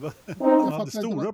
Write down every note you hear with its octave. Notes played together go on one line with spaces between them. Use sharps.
C4 D#4